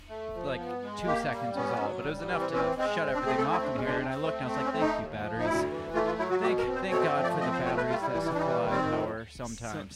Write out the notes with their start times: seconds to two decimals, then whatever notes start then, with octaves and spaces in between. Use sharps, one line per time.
0.09 A3
0.34 F3
0.58 B3
0.83 G#3
1.06 A#3 G4
1.31 G3
1.56 B3 C#4
1.80 F#3
2.05 G3
2.28 E3
2.40 C4
2.52 C4 C#4
2.77 G#3 C4
3.02 C4
3.14 D4
3.26 A3 G#4
3.38 A4
3.50 C4 E4
3.63 D4
3.75 G#3 C#4
3.87 D4
4.00 C4
4.23 A3
4.48 C4
4.65 C#4
4.73 A3
4.80 D#4
4.97 D#2
5.22 F3
5.39 D#4
5.45 D2 E4
5.70 E3
5.94 A3 F4
6.06 F4
6.18 F#3 E4
6.31 F#4
6.43 B2 G4
6.59 A#4
6.68 C4
6.75 C5
6.91 A3 C#5
7.17 F3
7.24 D5
7.40 C4 D#5
7.53 C5
7.65 A3 C#5
7.77 B4
7.89 G3 F4
8.02 E4
8.13 E3 E4
8.25 E4
8.33 D4
8.37 G3 D#4
8.62 D#3
8.70 C4
8.87 F2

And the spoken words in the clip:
like two seconds was all, but Oh, it was wow. enough to shut everything off in here." Right. And I looked, and I was like, "Thank you, batteries." Thank, thank God for the batteries that supply power So- sometimes.